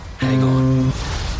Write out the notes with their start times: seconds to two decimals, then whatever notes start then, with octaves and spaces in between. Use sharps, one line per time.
0.22 C3